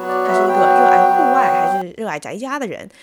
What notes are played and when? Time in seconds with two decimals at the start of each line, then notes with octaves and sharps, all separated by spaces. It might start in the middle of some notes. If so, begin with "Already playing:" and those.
Already playing: F#3 B3 F#4
0.08 D5
0.28 E5
0.48 F#3 B3 F#4 G5
1.09 F#3 B3 F#4